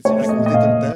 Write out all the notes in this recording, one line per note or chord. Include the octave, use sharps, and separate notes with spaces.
A3 C#5
A3
D#5
A#2
D#5
A#2 F5
A3